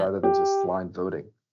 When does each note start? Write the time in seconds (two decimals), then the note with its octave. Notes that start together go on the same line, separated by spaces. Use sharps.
0.23 G4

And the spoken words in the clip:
Rather than just blind voting.